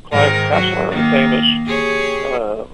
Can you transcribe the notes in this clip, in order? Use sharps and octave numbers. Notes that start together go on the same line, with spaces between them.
G#2 D#3 A#4
F#3 F#4
D#3 A#3
G4 G#4 C#5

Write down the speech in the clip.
Clive Cussler, the famous uh,